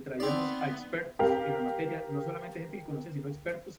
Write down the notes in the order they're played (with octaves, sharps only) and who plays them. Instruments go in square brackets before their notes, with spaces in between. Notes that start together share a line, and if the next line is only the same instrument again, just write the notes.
[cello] B3 [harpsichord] C4 D5 [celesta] D#4 D#6 F7
[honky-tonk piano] G4 A#4 F5